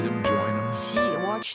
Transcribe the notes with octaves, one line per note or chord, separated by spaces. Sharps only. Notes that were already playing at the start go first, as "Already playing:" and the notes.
Already playing: A#2 F3 G#3 B3
C#5
D5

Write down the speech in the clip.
them, join them. See, watch